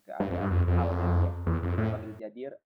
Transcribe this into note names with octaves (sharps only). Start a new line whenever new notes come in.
G2
F2
G2
F2
F2
E2
F2
A2